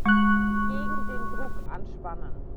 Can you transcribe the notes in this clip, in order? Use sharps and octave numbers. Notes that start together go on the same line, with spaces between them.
G#3 C#6 F#6